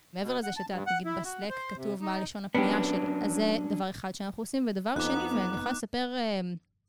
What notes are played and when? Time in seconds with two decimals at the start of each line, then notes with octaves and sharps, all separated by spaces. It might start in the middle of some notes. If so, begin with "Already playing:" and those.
0.23 B2
0.43 F#5
0.57 A5
0.71 G2
0.87 F#5
1.05 E4
1.25 F#4
1.50 C5
1.77 C3
2.01 D#4
2.55 F#3 B3 C#4 D4 G4
4.96 F2 B3 D#4 D6 F#6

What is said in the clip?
מעבר לזה שאת יודעת, נגיד בסלק כתוב מה לשון הפנייה שלי. אז זה דבר אחד שאנחנו עושים. ודבר שני, ואני יכולה לספר אה,